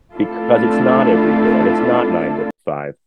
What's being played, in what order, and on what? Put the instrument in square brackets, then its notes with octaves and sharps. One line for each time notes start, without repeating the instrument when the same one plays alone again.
[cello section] A3 C4 D4 E4 F4 A4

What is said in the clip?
Because it's not every day, it's not nine to five.